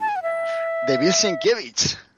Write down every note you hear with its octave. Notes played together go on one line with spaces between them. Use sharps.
A5
G#5
F#5
E5